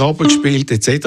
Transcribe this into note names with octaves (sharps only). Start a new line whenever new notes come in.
D4